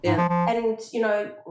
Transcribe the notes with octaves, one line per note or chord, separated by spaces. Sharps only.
G#2
F3
F3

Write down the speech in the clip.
Yeah. And, you know,